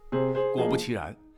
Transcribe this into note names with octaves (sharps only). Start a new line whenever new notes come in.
C3 G#4 C5
G#4 C5
F3 A#3 D#4 G#4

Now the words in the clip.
果不其然，